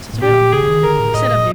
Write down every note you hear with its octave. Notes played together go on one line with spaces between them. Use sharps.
A2
A#2 G4
C#3 G#4
D3
D#3
D3 A#4
A2
A2 D#5
A#2